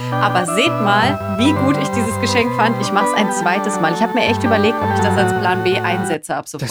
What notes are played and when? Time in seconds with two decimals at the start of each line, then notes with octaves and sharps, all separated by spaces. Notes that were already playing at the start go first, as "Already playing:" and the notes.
Already playing: B2
0.12 D4 G5
0.30 D4
0.48 D4 E5
0.66 B2
0.84 G3
1.02 G2
1.20 G2
1.39 G2
1.45 B4
1.56 D3 C5
1.74 G3
1.93 G2
2.11 G2
2.29 B3
2.47 B2
2.65 G3
2.83 D4
3.01 B3 B4
3.15 G3 A4
3.29 G4
3.37 G3
3.42 A4
3.55 D4
3.73 F#3
3.91 A3
4.09 A3
4.27 G2
4.45 D4 G4
4.64 A3
4.81 G2 A4
4.91 G4
4.99 F#3 A4
5.17 A2 F#4
5.36 A2
5.53 A2
5.71 A2
5.90 G3